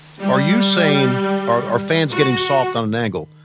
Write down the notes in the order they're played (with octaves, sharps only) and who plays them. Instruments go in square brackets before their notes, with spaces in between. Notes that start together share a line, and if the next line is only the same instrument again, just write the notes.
[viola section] G3
F#4